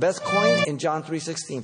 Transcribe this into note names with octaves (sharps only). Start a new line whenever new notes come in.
A#2 F3 D5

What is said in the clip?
Best coin in John 3.16.